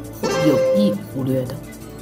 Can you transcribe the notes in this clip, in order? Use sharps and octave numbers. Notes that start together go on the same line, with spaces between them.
A4
G4
C5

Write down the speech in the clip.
或有意忽略的。